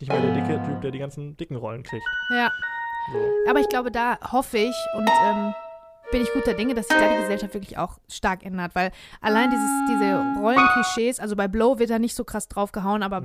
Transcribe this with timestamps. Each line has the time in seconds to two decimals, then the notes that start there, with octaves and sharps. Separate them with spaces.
0.10 G#2 F3 B3 A4 G#5
1.89 A#5
2.06 F#6
2.63 A#5
3.14 G#4
4.57 E5
5.07 A#5
6.06 A#4 D5
6.90 D#4 G4 C5
9.27 C#4
10.57 F#5 C#6 D#6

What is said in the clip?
nicht mehr der dicke Typ, der die ganzen dicken Rollen kriegt. Ja. So. Aber ich glaube, da hoffe ich und ähm, bin ich guter Dinge, dass sich da die Gesellschaft wirklich auch stark ändert, weil allein dieses, diese Rollenklischees, also bei Blow wird da nicht so krass draufgehauen, aber nee.